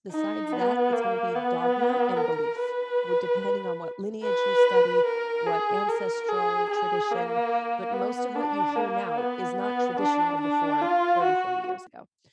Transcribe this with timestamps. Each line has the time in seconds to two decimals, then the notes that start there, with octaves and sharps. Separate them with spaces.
0.11 D#4
0.53 B3
0.94 A#3
1.35 B3
2.17 A#4
2.59 B4
4.23 B4
5.06 A#4
5.47 G#4
5.89 A#4
6.29 G#4
6.70 G#4
7.12 A#3
7.94 B3
8.35 D4
8.76 A#3
9.17 B3
9.59 B3
10.00 D4
10.41 D4
10.82 F4
11.23 F#4